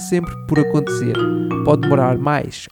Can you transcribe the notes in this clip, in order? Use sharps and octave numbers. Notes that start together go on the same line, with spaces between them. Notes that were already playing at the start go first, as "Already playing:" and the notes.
Already playing: F#3
B2
F#3 A#4
A#2 F#4
F4
F3 D#4
A#2 C#4
F#3 F4